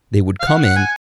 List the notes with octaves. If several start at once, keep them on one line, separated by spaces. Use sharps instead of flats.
F5
F#5
F#5
G#5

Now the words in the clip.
They would come in